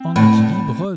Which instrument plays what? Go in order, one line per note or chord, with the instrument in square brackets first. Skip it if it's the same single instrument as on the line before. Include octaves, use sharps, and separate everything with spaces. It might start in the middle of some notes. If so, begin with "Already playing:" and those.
Already playing: [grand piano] C4
[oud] A2